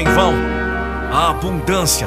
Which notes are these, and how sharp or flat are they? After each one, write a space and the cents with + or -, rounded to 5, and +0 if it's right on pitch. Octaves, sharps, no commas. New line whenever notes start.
F#3 +30 A#3 +0 F#4 +15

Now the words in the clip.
em vão. A abundância